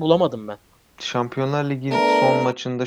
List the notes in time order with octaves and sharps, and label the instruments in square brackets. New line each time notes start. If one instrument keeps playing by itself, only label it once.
[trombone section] A3 B3 D4 [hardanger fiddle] A#4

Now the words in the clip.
bulamadım ben. Şampiyonlar Ligi son maçında